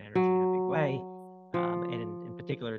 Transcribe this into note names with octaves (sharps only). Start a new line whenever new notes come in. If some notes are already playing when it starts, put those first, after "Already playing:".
F#3
F3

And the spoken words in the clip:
energy in a big way. Um, and in, in, particular,